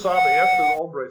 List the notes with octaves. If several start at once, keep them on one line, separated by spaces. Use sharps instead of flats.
F#5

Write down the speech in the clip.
sabe, este hombre